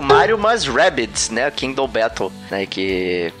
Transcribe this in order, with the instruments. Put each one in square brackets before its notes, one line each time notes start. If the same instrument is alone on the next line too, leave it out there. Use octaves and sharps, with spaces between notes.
[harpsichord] G#4 G5